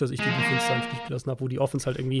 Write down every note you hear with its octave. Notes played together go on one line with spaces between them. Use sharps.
G#3
F3
A#3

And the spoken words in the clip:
dass ich die Defense da im Stich gelassen habe, wo die Offense halt irgendwie.